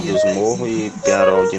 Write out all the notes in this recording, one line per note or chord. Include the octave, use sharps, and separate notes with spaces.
D#5
C#5
C#5
A#4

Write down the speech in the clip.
dos Morros e Penharol de